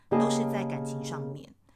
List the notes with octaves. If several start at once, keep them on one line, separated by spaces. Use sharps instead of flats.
C#3 A#3 G4 G#4 D#5 A5